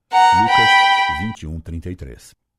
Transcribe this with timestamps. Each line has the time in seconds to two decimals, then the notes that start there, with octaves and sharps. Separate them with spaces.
0.12 F#5 A#5
0.48 G5 B5